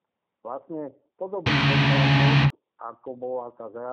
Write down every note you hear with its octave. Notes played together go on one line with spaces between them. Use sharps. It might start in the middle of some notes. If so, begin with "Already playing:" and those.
D2 C#3